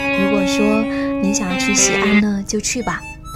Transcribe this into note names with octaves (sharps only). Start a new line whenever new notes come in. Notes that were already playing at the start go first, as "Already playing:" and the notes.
Already playing: C#4
C4
G3
G#3